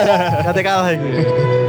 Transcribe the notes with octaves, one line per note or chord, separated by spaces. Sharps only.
D#5
A5
F5
G#5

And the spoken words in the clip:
kate kalah iki.